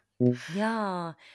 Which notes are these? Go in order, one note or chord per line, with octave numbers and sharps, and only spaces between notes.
B2